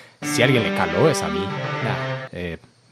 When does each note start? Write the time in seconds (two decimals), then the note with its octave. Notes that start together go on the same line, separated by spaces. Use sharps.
0.23 D3
0.54 G3
1.49 D3
1.57 C3
1.64 D3
1.81 C3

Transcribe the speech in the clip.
si alguien le caló es a mí. Nada, eh,